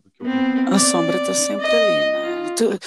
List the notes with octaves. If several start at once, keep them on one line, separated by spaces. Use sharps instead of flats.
B3 C4
D5
D#5
F4